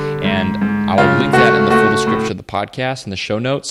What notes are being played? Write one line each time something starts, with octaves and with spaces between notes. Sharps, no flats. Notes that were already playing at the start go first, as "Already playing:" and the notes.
Already playing: D3 G3
G#2
G#2
C#3 F4
A3 F#4
A3 F#4
A2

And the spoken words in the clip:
And I will link that in the full description of the podcast and the show notes,